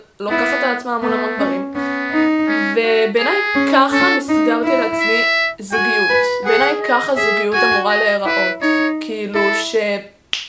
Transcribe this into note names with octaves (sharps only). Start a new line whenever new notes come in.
B3 E4
A3 B3
C#4
B3 C#4
D#4
C#4
F#4
G#4
C#4
C#4 A4
D#4
E4
E5
F#4 G#5
B4
G#4 F#5
D#5
G#4 E5
F#4 G#5
D#5
E4 B4
D#4 C#5
E4 A4